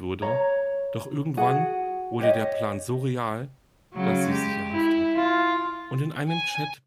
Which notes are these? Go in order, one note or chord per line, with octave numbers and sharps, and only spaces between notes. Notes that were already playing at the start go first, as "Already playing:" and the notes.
C#5 A#5
F#4 G#4 F#5
G4 C#5 D#5
C#3 F#3
G#3 G4
E4
F4
G#5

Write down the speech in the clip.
würde, doch irgendwann wurde der Plan so real, dass sie es sich erhofft hatte. Und in einem Chat